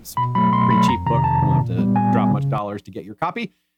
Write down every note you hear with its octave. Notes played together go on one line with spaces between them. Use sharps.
B2 B5
F#3 A3 B5
B2 C6
F#3 A3 B5
F2 A#5
C3 D#3 A#5
F2 A5
C3 D#3
A#2
G3 B3
A#2 G#5
G3 B3
C#3